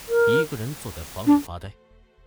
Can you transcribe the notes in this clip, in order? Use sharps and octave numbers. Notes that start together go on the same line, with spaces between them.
A#4
D4